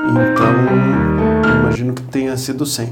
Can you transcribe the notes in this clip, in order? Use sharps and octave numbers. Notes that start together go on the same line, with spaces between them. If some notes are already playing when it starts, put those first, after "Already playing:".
Already playing: D#4 F6
C4
D6
C3 D#6
G3
D#2
A3
D#2 F6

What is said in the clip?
Então, imagino que tenha sido 100.